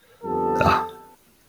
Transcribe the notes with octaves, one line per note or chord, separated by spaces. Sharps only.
F2 D3 G3 B3 A4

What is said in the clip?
ja.